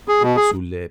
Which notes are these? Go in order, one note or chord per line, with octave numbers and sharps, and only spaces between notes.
G#4
B2
G#4